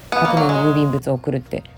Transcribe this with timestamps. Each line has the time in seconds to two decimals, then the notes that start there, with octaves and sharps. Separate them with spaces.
0.12 B3
0.25 A#3
0.37 F#3
0.49 G#3